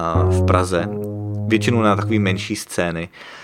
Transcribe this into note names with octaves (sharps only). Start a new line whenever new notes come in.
F#2
G#2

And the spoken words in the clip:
v Praze, většinou na takové menší scény